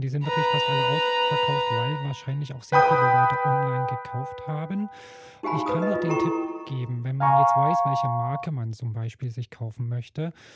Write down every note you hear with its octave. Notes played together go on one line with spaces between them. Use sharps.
B4 A#5
B4 G5 B5 D#6 G6
D#4 G4 F5 G#5 B5
B4 D#6
D#5
F4
E4 A4 G5 A#5 C#6
F5 G#5 A#5 C#6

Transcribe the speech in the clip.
Die sind wirklich fast alle ausverkauft, weil wahrscheinlich auch sehr viele Leute online gekauft haben. Ich kann noch den Tipp geben, wenn man jetzt weiß, welche Marke man zum Beispiel sich kaufen möchte,